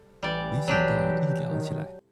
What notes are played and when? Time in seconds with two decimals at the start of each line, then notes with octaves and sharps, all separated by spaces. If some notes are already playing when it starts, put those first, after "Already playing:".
0.23 A1 E3 G3 D5
0.68 B1 F#3 D4 G4
1.51 D#3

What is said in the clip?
没想到一聊起来，